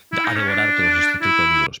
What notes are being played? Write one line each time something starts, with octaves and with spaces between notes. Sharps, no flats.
E4
D#4
C#4
D4
E4